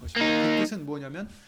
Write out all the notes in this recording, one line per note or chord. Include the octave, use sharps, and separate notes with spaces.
A#3 D#4